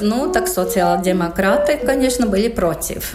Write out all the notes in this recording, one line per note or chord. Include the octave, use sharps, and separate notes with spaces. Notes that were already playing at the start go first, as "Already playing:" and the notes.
F#4
A#4
G5
E4
D5
B4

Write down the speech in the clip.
Ну, так социал-демократы, конечно, были против.